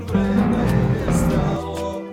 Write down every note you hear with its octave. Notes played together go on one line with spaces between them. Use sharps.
G3
A1 G#3 A#3
A#1 C3
E1 D#2 F3
D3 G3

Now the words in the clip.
vreme je stalo